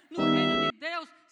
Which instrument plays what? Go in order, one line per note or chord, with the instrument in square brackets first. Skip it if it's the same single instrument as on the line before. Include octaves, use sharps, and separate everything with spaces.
[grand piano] D#3 G3 B3 D#4 [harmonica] E5
[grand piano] D#3 G#3 C#4 F#4